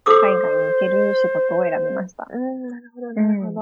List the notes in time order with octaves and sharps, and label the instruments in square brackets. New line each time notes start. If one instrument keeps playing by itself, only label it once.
[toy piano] A4 D6 E6 [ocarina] C5